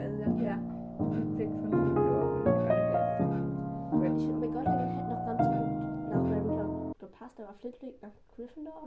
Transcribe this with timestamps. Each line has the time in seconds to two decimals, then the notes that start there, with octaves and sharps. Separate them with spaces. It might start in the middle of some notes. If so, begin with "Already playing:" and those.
Already playing: D#2 C#3 F3
0.26 A#1 A#2 F3
0.99 A#1 G#2 D#3
1.72 F1 D#2 C#3 F4
1.96 G#4
2.21 A#4
2.45 A#1 A#2 F3 C#5
2.70 D#5
2.94 F5
3.19 C#2 C#3 F3
3.92 D#2 D#3
4.66 A#1 A#2 F3 F#5
5.39 C#2 C3 D#3 F5
6.12 F1 F2 C3 F3
6.49 D#4